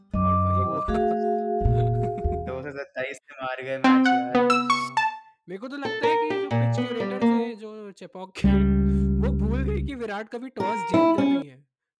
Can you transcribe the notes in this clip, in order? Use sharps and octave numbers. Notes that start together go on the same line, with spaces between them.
F#2 D#5 D6
A3 F#4 G#4 F5
F1 A#2
E2
C4
F#5
B3
E6
C#6
A5
A4
A#4
G4
A#2
B3
G3
A#3
C#2 G3
A#4
E4
C#4